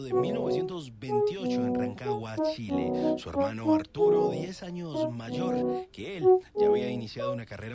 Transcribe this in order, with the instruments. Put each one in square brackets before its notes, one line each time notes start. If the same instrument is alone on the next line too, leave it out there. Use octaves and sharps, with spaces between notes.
[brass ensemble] F#2 C#3 B3 F#4
F#4
G#4
B2 F#3 B3
G#4
D#4
F#2 D#3 F#3 B3 C#4
D#4
C#4
D#4
F#2 D#3 F#3 B3 G#4
D#4
F#2 D#3 B3
F#4
F#4
G#2 G#3 B3 G#4
C#5